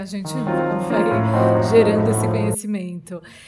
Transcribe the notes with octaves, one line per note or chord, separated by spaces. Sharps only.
D#3
F#3 C4 F4
F3
A#3 C#4 F4
A2
F3 C4 D#4 F#4
F#2
F3 A3 D#4 F#4
A2
F3 A3